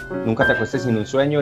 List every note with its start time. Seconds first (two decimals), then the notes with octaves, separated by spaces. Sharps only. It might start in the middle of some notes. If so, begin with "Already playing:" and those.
Already playing: F#6
0.10 F#3 C#4
0.40 B2 G6
0.72 F#3 C#4